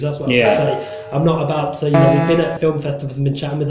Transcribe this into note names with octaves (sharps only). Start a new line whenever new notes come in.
A4 D#5 G#5
E3 E5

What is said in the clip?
That's what I would say. I'm not about to you know we've been at film festivals and been chatting with